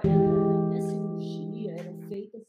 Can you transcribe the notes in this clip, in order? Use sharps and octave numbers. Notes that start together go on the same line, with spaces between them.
E3 G#3 G4